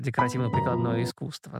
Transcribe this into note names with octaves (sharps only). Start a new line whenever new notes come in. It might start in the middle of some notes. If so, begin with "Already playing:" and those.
B3 B5
F#1
F#2 A#5
F3
B3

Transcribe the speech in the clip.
декоративно-прикладное искусство,